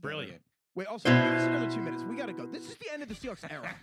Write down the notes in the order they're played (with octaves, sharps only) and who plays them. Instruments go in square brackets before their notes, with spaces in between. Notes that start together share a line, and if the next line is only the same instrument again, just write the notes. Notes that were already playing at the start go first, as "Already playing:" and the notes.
[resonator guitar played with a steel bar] B2 E4 B4 C5